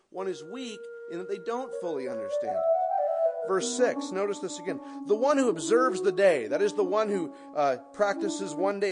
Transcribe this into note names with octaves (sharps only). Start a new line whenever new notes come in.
A#4
C#5
B4
C#5
D5
F#5
E5
F#5
G5
D5
E5
B4
A#4
B3
C#4
D4
D4
D4
C#4
C#4
D4
C#4
D4
E4
D4
E4
E4
F#4
D4
C#4
C#4
E4
D4